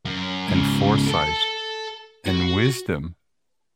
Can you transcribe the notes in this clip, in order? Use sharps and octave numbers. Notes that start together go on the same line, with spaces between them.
F#2
G#2 C#3
A4 A5
F#4